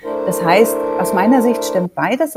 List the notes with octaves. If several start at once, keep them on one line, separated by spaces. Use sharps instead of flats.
A3 D4 E4 A#4 C5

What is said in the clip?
Das heißt, aus meiner Sicht stimmt beides.